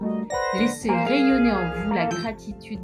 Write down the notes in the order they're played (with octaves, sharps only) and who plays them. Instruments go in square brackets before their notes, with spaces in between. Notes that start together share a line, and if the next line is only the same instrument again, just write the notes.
[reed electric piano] G3 A3 F#4 [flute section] D#5
[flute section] B4 C5 [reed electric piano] D5 F#5 B5 [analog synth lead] A#6
[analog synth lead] A#3 [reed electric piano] A#4 G#5 [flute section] C5 A#5
[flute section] G#4 [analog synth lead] F5
[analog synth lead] A#3 [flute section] A4
[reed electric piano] E3 F4 E6 [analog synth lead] G6